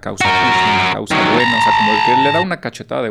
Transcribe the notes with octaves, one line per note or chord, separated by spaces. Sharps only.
F#4 A#4
D#3 F#3
A5 A#5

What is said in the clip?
causa justa, una causa buena, o sea, como el que le da una cachetada de